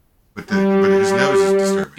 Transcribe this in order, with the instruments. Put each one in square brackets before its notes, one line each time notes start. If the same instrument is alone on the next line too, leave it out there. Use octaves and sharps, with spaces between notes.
[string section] G3